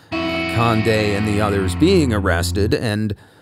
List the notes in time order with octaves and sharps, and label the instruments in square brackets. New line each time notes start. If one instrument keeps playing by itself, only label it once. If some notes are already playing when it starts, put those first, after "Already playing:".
[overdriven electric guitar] F2 F#4 [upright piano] E4